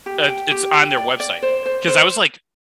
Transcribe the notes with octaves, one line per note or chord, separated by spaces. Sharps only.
G4
G5
G4
G5
D5
D5
C5
C5
C5